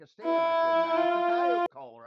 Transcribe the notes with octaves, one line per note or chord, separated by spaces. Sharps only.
E4
F4